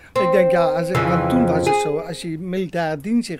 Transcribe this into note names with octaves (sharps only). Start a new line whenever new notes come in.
C4
F2 C#3 E3
G#4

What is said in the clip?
Ik denk, ja, als ik, want toen was het zo, als je militaire dienst in